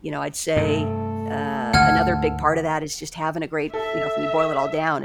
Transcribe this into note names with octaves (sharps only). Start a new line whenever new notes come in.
G2 C3 A3 A4
D2 G#2 D3 F#5 F6 G#6
A4 E5